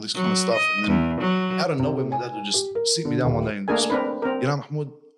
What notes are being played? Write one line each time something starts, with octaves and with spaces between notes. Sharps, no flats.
F#3
D#5
E2
F#3
C3
G#5
G4
A#4
D3
D#1
A3 A#3 D4 G#4 A#4 G#5
C4 D4 A#4 B4
C4 A#4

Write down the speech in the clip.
this kind of stuff. And then out of nowhere, my dad would just sit me down one day and, you know, Mahmoud,